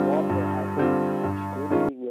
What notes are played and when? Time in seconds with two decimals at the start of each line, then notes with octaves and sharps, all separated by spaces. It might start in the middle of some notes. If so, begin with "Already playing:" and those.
Already playing: G2 D3 G3 C4 F4
0.30 G2
0.77 D3 G3 C4 F4
1.24 G2
1.70 D#3 G#3 C#4 F4